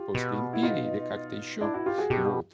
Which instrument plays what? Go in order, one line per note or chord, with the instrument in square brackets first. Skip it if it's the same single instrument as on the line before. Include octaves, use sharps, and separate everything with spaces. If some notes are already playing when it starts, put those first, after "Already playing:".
Already playing: [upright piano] F4 G4
[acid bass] B2
[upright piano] E4
D#4 F4
D4 E4
E4 F#4
F4 G4
F#4 G#4
[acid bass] B2 [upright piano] G4 A4